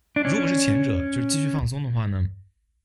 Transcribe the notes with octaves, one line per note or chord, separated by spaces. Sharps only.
D4
C#4